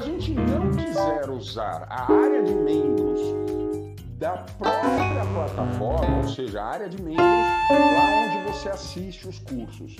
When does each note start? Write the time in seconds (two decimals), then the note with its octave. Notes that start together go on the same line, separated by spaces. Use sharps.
0.20 C2 G#2
0.37 E2 A#2 G#3 A#3 D#4 F4
0.61 C#3 G3
0.77 E4
0.96 D5 G5 B5
2.09 D#4 F#4 G#4
4.64 G4 A4 E5
4.83 C4 C#4 F#4 B4
4.98 G2 G#3 F#4 C#7 D#7
5.59 B2
5.90 C2
6.02 A2 C#3 F3
7.18 F4 A5
7.70 C#4 D4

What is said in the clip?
gente não quiser usar a área de membros da própria plataforma, ou seja, a área de membros, lá onde você assiste os cursos,